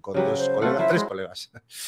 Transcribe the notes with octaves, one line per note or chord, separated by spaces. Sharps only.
C#3 F#3 G4 B4
C5
A3 F4 A4 F#5
F#3 E4 C5 E5
G#3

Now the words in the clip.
con dos colegas, tres colegas,